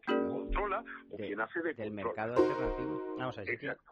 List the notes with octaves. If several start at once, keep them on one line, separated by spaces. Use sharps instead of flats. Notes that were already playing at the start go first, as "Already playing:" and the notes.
A#3 C#4 F#4 G#4 A#4 D5
D#4 F#4 A#4 C5